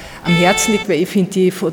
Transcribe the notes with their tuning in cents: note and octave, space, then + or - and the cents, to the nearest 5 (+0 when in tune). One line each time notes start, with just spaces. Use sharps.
A4 +0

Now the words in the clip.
am Herzen liegt, weil ich finde, die,